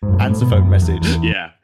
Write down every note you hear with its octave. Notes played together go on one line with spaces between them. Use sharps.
G#2
F#2
A2
G#2
A2
B2
F#2
F#2
E2
E2